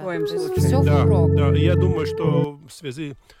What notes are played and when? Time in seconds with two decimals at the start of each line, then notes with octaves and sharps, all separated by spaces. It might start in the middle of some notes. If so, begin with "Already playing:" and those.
0.15 G#4
0.37 F#4
0.57 F#2 C#3 E3 A4
2.24 C#3 E3 B4